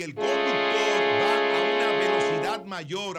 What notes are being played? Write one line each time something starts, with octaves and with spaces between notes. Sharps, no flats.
G#3 A3 C#4 F4 G#4